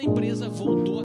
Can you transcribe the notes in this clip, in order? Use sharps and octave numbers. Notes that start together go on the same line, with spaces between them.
A#2 G#3 D4
D3 F3 A#3